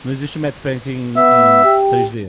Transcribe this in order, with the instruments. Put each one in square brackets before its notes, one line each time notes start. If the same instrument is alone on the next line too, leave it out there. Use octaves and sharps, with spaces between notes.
[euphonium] B3 [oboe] E5
[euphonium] G4